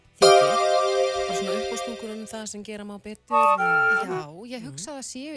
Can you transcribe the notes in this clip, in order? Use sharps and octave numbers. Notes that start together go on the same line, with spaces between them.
G4 C5 D#5 F5 D6
D5 A5 C#6 D#6
A4 G5 F6
F#4